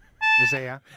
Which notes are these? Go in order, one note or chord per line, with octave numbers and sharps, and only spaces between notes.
A5